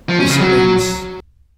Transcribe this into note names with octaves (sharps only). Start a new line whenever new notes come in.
F3
C#4
C#3
F#3